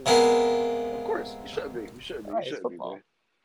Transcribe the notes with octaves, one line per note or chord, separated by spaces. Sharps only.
C3 G#3 A#3 B3